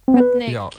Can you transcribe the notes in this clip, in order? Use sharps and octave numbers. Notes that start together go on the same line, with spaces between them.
C4
B3
B4